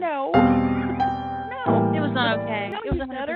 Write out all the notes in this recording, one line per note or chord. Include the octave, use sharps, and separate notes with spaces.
E2 B2 G3 C4 F5
G5
A2 E3 G3 A#3
D5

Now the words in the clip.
No. no. It was not okay. No, it was hundred nutter.